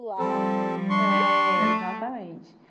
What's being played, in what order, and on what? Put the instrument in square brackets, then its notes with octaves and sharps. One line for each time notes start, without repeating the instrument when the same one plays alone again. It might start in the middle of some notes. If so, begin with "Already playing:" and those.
[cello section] F3 G3 [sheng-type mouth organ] C4 A4
[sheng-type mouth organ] D4 C6 C#6
[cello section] A3